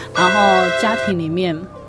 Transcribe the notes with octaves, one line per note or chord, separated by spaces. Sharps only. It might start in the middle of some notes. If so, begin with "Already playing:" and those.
C5 E5 D6 F#6